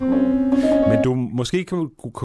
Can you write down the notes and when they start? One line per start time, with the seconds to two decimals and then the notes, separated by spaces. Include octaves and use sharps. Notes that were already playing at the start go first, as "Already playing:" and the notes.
Already playing: C4
0.12 C#4
0.32 C4
0.52 C#4
0.63 D#4
0.72 C#4
0.82 C#5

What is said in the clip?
Kommune. Men du måske kan,